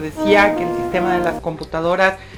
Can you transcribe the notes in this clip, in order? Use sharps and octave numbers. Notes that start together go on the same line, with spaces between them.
B2 A#3 D#4
F4
D#3 A#3 F4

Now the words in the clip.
decía que el sistema de las computadoras